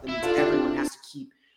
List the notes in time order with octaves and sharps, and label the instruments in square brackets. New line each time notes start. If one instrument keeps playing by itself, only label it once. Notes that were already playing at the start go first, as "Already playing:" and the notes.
[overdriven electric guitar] E4
[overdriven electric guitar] D4 [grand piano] F4 A4
[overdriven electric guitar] D4 [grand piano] E4 G4
[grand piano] C4